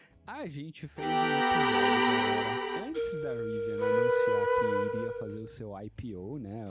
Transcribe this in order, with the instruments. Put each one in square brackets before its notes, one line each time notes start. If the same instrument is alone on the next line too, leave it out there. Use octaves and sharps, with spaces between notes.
[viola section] B3 G4 A4 G5 A#5 B5
[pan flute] A#4
[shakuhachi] B4